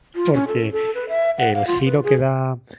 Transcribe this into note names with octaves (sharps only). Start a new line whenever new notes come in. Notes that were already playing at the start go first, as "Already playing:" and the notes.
F4
C#4
A4
A4
B4
E5
F#5
F5
F4
B4
G#4